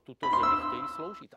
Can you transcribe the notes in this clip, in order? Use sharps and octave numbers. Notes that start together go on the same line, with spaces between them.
B5
C6
E6